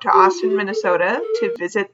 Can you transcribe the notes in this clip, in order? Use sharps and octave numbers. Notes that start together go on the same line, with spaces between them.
G4
F#4
F4
F#4
G4
A4
A#4
A#4
A4
A#4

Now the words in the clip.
to Austin, Minnesota to visit